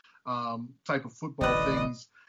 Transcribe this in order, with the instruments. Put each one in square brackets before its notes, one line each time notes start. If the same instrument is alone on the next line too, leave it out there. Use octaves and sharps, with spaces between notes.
[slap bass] D1 A1 D2 [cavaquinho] B4 D5 [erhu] D#5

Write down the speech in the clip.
um, type of football things